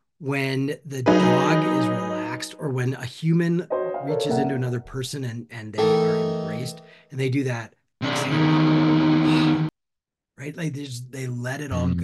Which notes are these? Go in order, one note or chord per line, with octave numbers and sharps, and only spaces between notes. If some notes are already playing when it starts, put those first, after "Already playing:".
F#3 D#4 G#4 B4
F#4 C5 C#5 D#5
F5
A4 A#4 C#5 D5
D1 A#3 A#4 E5 F#5
D#3 E3 A3 A4
C3 D4
E2 D#3